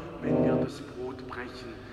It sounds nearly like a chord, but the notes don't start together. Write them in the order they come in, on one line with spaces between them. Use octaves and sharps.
E2 D#3 C3